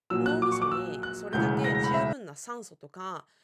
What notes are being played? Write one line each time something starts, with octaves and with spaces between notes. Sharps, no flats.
A#1 A#2 F#3 E6
F#6
D6
C#6
D6
E6
F#6
E1 D2 C#3 E3 G6
A#6
A#6
B5
E5